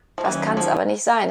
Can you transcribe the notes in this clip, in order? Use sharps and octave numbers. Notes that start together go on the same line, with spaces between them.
F3
D#3 E3 F#3 A#3 C#4
F3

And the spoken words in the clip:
das kann es aber nicht sein.